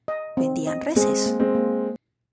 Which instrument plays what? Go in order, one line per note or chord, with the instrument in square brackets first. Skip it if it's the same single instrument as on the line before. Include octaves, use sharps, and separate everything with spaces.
[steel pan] D#5
C4
D#5
[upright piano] G#3 C4 [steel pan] G#4
[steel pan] A#3
[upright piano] G#3 C4
[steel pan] A#3